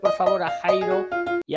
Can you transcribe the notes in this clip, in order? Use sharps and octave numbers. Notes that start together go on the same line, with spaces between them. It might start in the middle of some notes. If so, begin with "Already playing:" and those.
D#5
D#5
F5
D#5
G#4
F#4
F4
F4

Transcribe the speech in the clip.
por favor a Jairo y